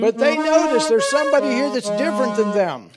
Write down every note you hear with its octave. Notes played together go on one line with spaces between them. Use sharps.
A#3
D#4
C#5
G#3
G#3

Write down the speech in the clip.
But they notice there's somebody here that's different than them.